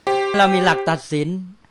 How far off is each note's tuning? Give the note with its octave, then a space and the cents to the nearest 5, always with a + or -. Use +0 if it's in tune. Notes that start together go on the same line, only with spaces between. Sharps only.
G4 +0 C5 +15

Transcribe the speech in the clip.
เรามีหลักตัดสิน